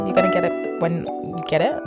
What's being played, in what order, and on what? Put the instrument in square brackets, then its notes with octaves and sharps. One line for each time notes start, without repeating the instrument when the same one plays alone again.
[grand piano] E5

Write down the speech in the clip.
You're gonna get it when you get it.